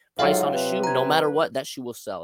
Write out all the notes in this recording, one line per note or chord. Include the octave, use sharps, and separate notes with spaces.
G#2 F#3 F4 A4 E5 F5 G5
C3 B4
A#5 G#6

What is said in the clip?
price on a shoe, no matter what, that shoe will sell.